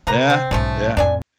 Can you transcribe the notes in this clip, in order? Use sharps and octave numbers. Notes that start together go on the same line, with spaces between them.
C3 A#3 B4 A#5
C4
B1 G#2 C#3 F3 A3
F2 A2 D4 D5 G#5